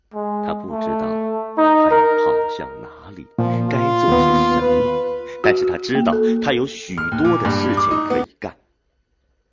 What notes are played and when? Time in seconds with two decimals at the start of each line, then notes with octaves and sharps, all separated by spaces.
0.13 G#3
0.71 A3
1.58 D#4
1.91 A#4
3.39 A#2 F3
3.70 F4
4.08 D#2 B3
4.62 B4
5.44 F#4
5.95 A#3
6.12 A4
6.98 F6
7.12 D#2
7.25 A#2
7.45 G2
7.77 D6
7.91 D#4
8.10 B3